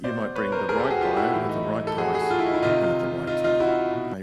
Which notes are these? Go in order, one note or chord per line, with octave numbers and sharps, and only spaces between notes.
B2 C5 D5
B4 C#5
A#4 C5
G#4 A#4
G4 A4
F#4 G#4
F4 G4
E4 F#4
A2 E3 E4
D#4
A4
F#4 G#4
F#4 G#4
F4
E4
D#4
E4
C3 D#3 D#4 F4
D#4 F4
D#4 F4
E4 F#4
B2